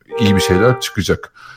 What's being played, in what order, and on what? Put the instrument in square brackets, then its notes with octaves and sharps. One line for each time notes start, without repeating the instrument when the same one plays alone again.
[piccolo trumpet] G4 [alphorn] A#4